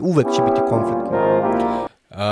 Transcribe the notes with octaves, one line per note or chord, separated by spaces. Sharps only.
B3 C#4 E4 G4
D2 A#2 G3 C#4 F4
G#1 F3 G#3 F4 A#4 C5
A#1 A#3 D4 E4 F4 G4